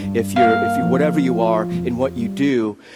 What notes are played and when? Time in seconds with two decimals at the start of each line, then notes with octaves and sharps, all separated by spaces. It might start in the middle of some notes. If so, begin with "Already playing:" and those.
Already playing: G2
0.36 A#3 F5
0.81 F3
1.26 F4
1.71 F2
2.17 G3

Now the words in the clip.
If you're, if you, whatever you are in what you do,